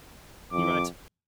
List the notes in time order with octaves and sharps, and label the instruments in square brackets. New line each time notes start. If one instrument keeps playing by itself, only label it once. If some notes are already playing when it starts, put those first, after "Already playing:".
[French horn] F2 [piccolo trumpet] D6